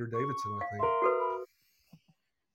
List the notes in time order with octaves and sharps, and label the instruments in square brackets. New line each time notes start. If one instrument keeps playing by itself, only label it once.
[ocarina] C#6
[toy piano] F5
[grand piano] A#4 E5 [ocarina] C6
[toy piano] F#4 A4 B4
[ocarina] B5